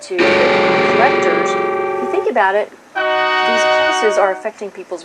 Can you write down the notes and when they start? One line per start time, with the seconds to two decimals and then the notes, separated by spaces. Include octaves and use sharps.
0.20 F#4 G4 A4 C#5
2.96 D#4 F#4 D#5 F#5